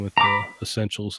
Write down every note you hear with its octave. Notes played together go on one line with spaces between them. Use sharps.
A#5 B5 D6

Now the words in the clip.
with the Essentials